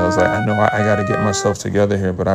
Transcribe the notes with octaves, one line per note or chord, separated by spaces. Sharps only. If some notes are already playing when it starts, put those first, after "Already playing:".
Already playing: D#4
F#5
F#5
D#5
G4